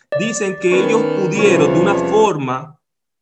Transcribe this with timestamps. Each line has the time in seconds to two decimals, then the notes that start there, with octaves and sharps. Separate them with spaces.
0.12 D5
0.70 D#3 B3 C#4 D4
1.35 E2 C3 F3 G3 C#4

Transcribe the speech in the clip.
dicen que ellos pudieron de una forma